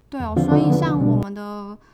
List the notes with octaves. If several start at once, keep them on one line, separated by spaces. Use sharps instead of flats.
E2
D3 F3 C4 F4
D3
F3 B3
C2
B2 G3 D4